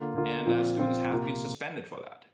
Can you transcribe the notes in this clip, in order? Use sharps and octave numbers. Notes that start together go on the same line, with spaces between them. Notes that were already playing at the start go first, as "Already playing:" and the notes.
Already playing: D3 A#3 F4
D3 A#3 F4
A#2 F3 C4 F4
A#2 F3 C4 F4
C3 A#3 F4